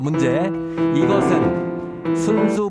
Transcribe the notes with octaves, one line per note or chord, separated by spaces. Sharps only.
E3
E3
B2
C3
D3
E3
F3
E3
A3
G3